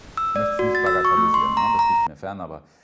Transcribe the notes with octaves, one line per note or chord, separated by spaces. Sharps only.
E6
D5
F#4
A6
E6
C#6
A3
C6
A#5
A#5